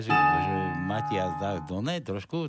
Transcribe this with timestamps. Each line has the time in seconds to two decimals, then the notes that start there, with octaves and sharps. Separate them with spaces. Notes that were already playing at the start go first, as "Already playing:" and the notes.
0.09 D3 F#5 G#5 D#6 A6 E7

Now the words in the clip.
že, že Matias dá, to ne, trošku,